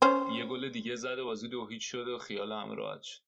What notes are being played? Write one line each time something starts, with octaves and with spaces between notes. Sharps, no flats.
C#4 C5 C#5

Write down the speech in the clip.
یه گل دیگه زده. بازی دو هیچ شد و خیال هم راحت شد.